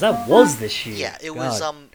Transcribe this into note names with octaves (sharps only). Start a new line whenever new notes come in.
A#3
E4
D4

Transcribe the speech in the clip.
That was this year. Yeah, it was um